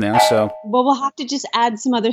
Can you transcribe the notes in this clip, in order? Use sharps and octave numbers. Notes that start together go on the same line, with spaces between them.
D#5 F#5 G#5 A5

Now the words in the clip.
now. So well, we'll have to just add some other